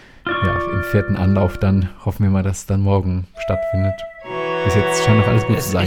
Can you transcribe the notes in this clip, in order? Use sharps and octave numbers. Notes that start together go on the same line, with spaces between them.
F4 D5 C#6
E5
E3 F#4 C#5 A#5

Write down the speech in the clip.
ja, im vierten Anlauf dann hoffen wir mal, dass es dann morgen stattfindet. Bis jetzt scheint noch alles gut es, zu sein.